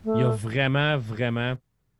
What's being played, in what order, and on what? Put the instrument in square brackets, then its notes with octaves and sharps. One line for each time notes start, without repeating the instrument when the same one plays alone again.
[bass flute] A3